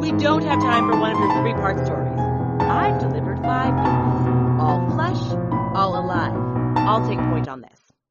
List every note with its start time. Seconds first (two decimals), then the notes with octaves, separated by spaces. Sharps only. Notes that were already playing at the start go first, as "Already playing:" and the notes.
Already playing: G#1 E3
0.09 G#2
0.31 E3
0.51 G#2 B5
0.61 C6
0.73 G#2 D6
0.82 C6
0.92 E3 A5
1.13 G#2 C6
1.22 B5
1.30 A5
1.35 C3 B5
1.55 E2
1.76 C3
1.98 E1
2.18 E1 G#5
2.39 E2
2.60 E2 A5
2.67 G#5
2.75 F5
2.81 C3 G#5
3.01 F1
3.22 F1
3.44 F1 F5
3.64 F1
3.77 G#5
3.85 B2 A5
4.06 F1
4.26 B2
4.47 B2
4.68 F3 A5
4.88 A1
5.10 A1
5.30 F3
5.51 A1 B5
5.72 F3
5.93 F3 G#5
6.14 A1
6.35 B2
6.55 B1
6.76 B1 A5
6.97 B2
7.18 B1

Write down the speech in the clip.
We don't have time for one of your three part stories. I've delivered five babies, all flesh, all alive. I'll take point on this.